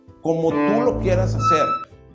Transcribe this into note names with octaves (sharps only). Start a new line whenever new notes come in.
D3
A1
E6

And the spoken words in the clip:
como tú lo quieras hacer.